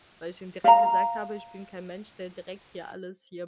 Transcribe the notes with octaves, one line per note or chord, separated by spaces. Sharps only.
F5 A#5